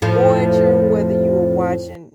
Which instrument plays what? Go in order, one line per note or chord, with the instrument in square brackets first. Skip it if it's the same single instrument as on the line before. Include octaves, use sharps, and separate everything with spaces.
[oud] F2 A2 F3